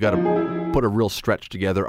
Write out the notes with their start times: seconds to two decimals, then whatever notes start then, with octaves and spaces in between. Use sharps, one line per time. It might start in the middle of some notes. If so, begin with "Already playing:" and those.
0.04 D#4
0.14 F3
0.25 G#4
0.36 E4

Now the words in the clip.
got to put a real stretch together.